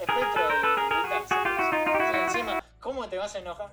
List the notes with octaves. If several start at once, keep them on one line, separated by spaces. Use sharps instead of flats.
G#4 A#4
G#4 A#4
A4 B4
A#4 C5
A4 B4
G#4 A#4
G#4 A#4
F#4 G#4
F#4 G#4
F4 G4
E4 F#4
D#4 F4
D#4 F4
G4
E4 F#4
E4 F#4
F#4
F4
E4 F#4